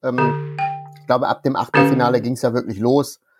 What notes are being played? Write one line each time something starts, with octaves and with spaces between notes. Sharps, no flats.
D3 G4
G5
D3 C#4 G4 B4 F5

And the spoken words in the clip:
Ähm, ich glaube, ab dem Achtelfinale ging es ja wirklich los.